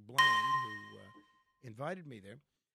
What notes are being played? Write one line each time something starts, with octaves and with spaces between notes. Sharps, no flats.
C6 A#6